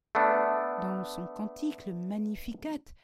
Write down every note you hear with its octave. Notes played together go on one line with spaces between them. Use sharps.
A3 B3 D4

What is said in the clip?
Dans son cantique, Magnificat,